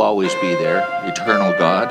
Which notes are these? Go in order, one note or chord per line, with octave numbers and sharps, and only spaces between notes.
C5
F5
D5
B3